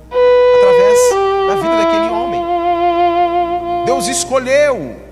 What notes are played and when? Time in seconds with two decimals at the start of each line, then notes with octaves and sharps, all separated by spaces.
0.14 B4
1.14 G4
1.64 E4
2.13 F4
3.63 F4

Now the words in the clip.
através da vida daquele homem. Deus escolheu